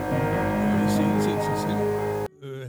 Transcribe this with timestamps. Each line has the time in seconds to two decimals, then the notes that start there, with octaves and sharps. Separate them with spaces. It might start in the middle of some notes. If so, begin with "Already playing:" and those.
Already playing: G#1
0.12 D#3
0.32 G#1
0.54 G#2
0.74 G#1
0.95 D#3
1.15 G#4
1.37 D#4
1.57 G#2
1.77 G#3
1.98 G#4